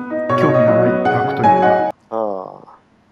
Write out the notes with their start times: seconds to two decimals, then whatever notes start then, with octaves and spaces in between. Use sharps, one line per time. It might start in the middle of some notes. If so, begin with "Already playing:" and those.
Already playing: B3
0.10 D#4
0.29 B2 C#5
0.42 C#5
0.48 D#4
0.54 D#5
0.68 F#3
0.86 B3
1.05 C#3 F#5
1.24 C#3
1.44 F#3 G#5
1.62 D#4 F#5